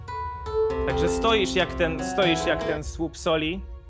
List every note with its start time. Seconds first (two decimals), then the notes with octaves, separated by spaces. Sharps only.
0.08 B4
0.46 A4
0.70 C3
0.90 F2
1.07 A5
1.59 C3
1.99 F#3
2.22 E3
2.39 G#2
2.61 A#3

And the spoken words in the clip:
Także stoisz jak ten, stoisz jak ten słup soli